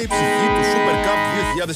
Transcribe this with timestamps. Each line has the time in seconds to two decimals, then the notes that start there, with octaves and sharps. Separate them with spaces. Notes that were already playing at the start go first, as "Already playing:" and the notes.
0.11 G#3 A3 B3 D#4 G#4 G5 B5